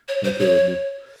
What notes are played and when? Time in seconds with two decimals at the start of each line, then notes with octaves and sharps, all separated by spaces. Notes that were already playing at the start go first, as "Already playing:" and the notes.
0.08 C#5
0.24 C5
0.39 C#5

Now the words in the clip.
donc, euh, bon,